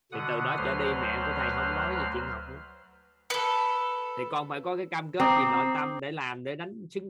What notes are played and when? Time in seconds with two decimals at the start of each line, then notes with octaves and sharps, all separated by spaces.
0.12 B2 D3 F#5 D#6
0.57 D2 F#3 B4 C5 F6
3.30 A4 B4
5.20 C4 A#5 D6 D#6